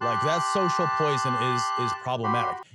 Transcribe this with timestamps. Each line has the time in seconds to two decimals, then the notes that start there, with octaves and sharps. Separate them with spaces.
0.01 G4 A5 C6 F#6
2.24 F#4 G4 B5 C6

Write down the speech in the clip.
Like that social poison is is problematic.